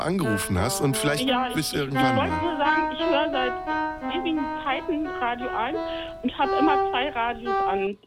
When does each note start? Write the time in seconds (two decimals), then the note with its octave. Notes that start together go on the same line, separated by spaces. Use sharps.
0.23 A3
0.57 G3
0.92 A3
1.27 B3
1.95 C4
2.29 D#4
2.65 D#4
2.99 E4
3.33 F#4
3.67 D#4
4.02 C4
4.36 D#4
4.71 E4
5.05 F#4
5.40 F#4
5.73 E4
6.43 G4
7.46 G4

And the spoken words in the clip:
angerufen hast und vielleicht Ja, ich, bis ich, irgendwann ich wollte mal. nur sagen, ich höre seit ewigen Zeiten Radio 1 und habe immer zwei Radios an.